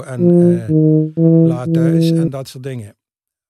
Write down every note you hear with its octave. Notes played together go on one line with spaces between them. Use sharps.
F3
D#3
E3
E3